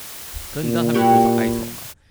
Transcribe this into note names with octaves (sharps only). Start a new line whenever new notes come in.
A#2
E4 F#4 G4